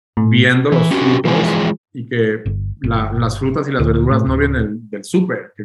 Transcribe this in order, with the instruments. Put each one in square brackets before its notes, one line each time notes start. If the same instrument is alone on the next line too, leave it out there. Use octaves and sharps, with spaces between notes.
[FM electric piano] A2
[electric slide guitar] E3
C#4 F#4 G4
E3 F3 G#3 G#4
[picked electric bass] G1
G1
D2
A2
D1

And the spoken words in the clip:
viendo los frutos y que las frutas y las verduras no vienen del, súper, que